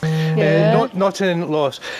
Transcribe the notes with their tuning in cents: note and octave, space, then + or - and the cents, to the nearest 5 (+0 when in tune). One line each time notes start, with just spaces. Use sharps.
D#3 +30